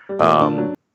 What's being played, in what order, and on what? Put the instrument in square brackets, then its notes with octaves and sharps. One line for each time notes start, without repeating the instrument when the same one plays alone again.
[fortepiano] G3
[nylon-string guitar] A#2 [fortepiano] A3
[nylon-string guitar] D4
[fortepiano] F#3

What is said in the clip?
um,